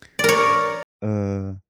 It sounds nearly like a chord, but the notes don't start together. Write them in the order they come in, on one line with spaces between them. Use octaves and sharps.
D5 A#4 C#5